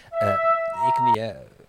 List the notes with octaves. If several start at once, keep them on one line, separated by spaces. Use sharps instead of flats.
E5
A#5